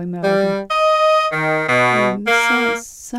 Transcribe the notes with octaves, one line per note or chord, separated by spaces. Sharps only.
G3
D#5
D#3
B2
A#3